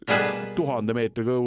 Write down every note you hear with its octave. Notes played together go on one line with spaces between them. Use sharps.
B2 G3 A#3 G#4 B4 A5